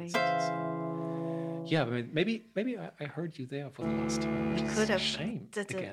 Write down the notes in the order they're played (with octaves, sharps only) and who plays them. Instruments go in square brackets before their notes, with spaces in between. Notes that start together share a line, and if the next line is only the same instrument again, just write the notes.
[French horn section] C#3 E3 [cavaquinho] C5 E5 F5
[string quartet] D2 [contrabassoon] E3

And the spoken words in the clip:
would say. So, yeah, maybe maybe I, heard you there for the last time, which You is could a have. shame That's a again.